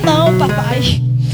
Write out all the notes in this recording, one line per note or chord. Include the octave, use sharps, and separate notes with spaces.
E3
F#3
G#3
B3